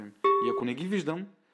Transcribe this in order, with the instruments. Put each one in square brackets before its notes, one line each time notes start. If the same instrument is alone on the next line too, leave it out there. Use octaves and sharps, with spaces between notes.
[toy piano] G4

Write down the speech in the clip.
им. И ако не ги виждам,